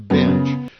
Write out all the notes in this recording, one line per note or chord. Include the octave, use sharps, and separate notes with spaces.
F#2 B3
C#3